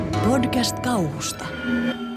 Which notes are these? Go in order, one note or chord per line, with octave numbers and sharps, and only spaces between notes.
G#2 D3 E4 F#5